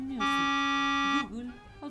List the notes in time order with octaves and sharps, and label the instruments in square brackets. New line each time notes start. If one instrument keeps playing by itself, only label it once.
[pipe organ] C#4 D6